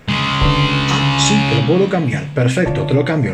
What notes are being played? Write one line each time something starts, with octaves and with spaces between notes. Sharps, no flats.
C#3 G#3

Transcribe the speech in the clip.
Ah, sí, te lo puedo cambiar. Perfecto, te lo cambio.